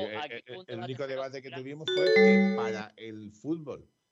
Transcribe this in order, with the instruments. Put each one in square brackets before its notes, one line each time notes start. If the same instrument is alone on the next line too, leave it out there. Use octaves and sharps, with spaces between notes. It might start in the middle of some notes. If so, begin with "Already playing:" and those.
[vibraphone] F#4
C#5
A4
G3